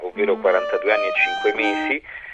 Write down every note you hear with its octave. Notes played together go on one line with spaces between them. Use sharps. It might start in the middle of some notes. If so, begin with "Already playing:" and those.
A3
D5
D#5
G5
D#4 G5